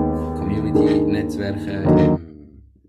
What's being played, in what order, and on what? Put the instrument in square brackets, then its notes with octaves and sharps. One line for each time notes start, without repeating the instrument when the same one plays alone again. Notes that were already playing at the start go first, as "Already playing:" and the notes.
Already playing: [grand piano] D#2 D#3 G#3 B3
D#2 D#3 A#3 D4 G#4
D#2 D3 F#3 A#3 D#4